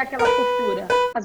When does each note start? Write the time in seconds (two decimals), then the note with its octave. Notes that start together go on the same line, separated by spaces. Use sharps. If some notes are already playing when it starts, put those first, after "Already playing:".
0.19 A#4
0.25 B4
0.90 B4